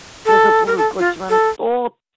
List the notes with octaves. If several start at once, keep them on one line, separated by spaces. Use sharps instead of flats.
A4
A#4
A4
F4
A4